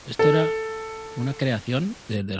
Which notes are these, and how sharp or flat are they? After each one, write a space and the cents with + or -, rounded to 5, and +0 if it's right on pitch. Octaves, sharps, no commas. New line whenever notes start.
A4 +5